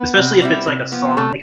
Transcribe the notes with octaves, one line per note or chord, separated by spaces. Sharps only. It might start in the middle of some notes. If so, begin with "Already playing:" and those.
Already playing: B3 B4
C3
G3 C4 E4
C3
F3 B3
C3 A3 A4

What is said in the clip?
especially if it's like a song, like